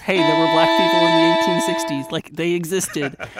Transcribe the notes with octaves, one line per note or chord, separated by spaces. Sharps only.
E4 A5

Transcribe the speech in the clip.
Hey, there were black people in the 1860s. Like they existed.